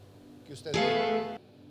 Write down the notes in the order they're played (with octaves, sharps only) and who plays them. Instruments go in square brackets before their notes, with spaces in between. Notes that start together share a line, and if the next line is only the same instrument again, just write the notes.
[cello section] A3 B3 B4 [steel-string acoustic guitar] G#4 A4 F5